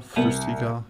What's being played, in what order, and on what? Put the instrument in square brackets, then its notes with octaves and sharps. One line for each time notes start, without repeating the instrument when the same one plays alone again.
[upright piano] C2 [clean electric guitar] B3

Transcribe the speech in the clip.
flüssiger